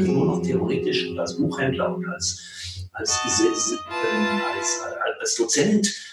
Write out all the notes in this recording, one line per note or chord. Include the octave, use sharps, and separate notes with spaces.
F3 F#3 C4 F#4 G#4
F#4 D#5 A5
D#5
E4 F4 B4 A5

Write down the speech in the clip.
nicht nur noch theoretisch und als Buchhändler und als, als, ähm, als, als Dozent